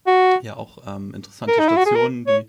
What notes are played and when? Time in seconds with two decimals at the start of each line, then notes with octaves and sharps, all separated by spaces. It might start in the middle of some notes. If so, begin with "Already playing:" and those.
0.07 F#4
1.48 A#4
1.59 D#4
1.69 E4
1.77 F#4
1.86 G#4
1.96 A#4
2.27 C#5